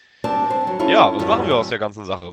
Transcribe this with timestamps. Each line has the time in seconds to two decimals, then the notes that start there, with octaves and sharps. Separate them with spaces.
0.24 G3 C4 D4 A5
0.50 C5
0.67 F#3
0.79 C#4 E4 F4 A4
1.19 F2 G#2 D#3 F#3 G3
1.51 E4